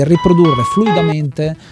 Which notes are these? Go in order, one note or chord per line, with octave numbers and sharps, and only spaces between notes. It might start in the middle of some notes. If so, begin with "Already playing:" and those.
B5
C#6
G#4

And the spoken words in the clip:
a riprodurre fluidamente